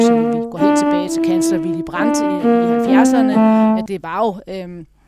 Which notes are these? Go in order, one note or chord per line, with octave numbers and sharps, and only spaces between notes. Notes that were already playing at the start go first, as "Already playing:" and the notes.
Already playing: A#3
D4
E4
D4
A#3
C4
A3